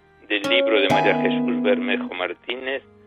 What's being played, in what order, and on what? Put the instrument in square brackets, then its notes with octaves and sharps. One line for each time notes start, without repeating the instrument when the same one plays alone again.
[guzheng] C#4
[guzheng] D#3 [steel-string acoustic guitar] B3 E5 G#5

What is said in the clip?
del libro de María Jesús Bermejo Martínez,